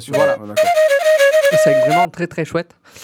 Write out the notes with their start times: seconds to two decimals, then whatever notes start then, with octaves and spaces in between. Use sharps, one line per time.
0.13 D#5
0.18 C#5
0.57 D#5
0.65 F5
0.75 D#5
0.89 C#5
1.00 F5
1.04 D#5
1.18 C#5
1.32 D#5
1.42 C#5
1.52 D#5
1.90 F5